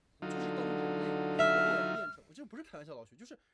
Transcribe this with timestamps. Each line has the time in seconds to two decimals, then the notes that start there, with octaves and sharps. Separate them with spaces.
0.22 D3 F#3 D#4 F4
1.39 E5 F6